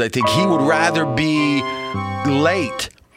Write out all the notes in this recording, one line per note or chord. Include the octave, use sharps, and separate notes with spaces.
A2 D#5 B5 C#6
C3 C6
G2 C4 C#6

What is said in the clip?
I think he would rather be late